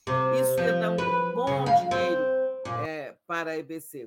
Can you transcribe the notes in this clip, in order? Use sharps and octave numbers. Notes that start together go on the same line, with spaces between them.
C3
F3
B4
C#3
F5
C4
A#2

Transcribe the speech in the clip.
Isso ia dar um bom dinheiro é, para a EBC.